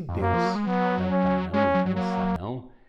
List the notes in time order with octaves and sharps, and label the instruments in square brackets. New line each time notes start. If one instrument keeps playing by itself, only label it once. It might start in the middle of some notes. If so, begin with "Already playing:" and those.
[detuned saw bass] F2
[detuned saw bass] F#2 [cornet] A#3
[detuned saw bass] F3
F#3
G#3
[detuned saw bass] F#3 [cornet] B3
[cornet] C#4
[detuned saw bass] G#3 [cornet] C#4
[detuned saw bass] F#3
F#3
[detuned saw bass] F#3 [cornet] A#3